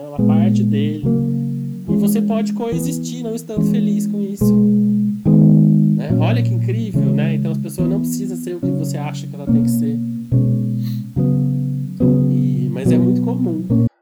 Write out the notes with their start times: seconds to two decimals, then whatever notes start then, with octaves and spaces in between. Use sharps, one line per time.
0.18 A#2 G#3 B3
1.03 C#3 F#3 A#3
1.88 E3 G#3 C#4
2.72 E3 B3
3.57 E3 G#3 C#4
4.41 B2 G#3 B3
5.25 D#3 G#3 B3
6.10 A#2 F#3 C#4
6.94 C#3 E3 G#3 C#4
7.79 E3 B3
8.63 C#3 F#3 C#4
9.47 B2 A#3 C#4
10.32 B2 G#3 C#4
11.16 C#3 F#3 B3
12.00 C#3 F#3 B3
12.85 B2 F#3 B3
13.70 A#2 A#3 C#4